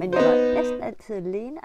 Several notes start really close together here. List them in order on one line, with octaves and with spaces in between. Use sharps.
C5 D#4 B3